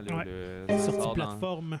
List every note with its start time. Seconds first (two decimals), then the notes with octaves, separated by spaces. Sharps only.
0.69 G#3 G4 D#5